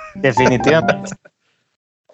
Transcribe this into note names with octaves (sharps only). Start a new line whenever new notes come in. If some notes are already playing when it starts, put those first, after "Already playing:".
G3
C2 A5
A#2 G5
G3 F5